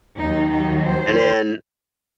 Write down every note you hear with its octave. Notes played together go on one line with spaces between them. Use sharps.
D#2 D#3 F#3 D#4
D#4
C5